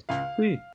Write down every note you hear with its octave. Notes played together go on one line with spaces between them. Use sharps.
C#2 F5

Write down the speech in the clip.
Sí.